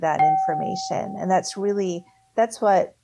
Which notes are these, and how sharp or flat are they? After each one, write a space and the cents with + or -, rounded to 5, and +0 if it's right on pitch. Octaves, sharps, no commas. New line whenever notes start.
G5 -40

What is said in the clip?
that information. And that's really that's what